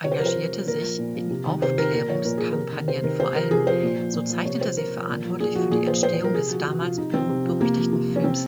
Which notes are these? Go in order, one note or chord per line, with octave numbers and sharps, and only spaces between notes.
C3 C#5
C5
F3 A#4
C5
C3
F3
A#2 A#4
F3
A#2
F3
C3
D#3
C3 C5
D#3 A#4
A#2 A#4
F3 C#5
A#2 A#4
F3 G#4
C3 A#4
D#3
C3 C5
D#3 A#4
C3 C5
F3 A#4
C3 G#4
F3 C5
A#2
F3
A#2
F3
C3 C#5
F3 C5
C3 A#4
F3
A#2
F3
A#2 G#4
F3 F#4
A#2 G#4
F3 C5
A#2 C5
C5
F3 A#4
C3 G#4
F3 F#4
C3 F#4
F3 F4
C3 D#4
F3 C4
C3
F3
C3 A#3
F3
C3
F3
C#4
C3 C4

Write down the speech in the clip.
engagierte sich in Aufklärungskampagnen. Vor allem so zeichnete sie verantwortlich für die Entstehung des damals berühmt-berüchtigten Films